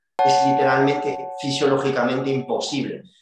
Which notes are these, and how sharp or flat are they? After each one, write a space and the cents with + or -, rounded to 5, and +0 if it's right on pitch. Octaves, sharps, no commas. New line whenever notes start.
C#5 +0 F#5 +0 A5 -15